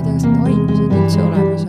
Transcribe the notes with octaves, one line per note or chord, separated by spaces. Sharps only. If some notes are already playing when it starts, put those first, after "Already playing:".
Already playing: E2 C3 E3
A#3
G#3
G#3
G2 E3 G3
G#3
G3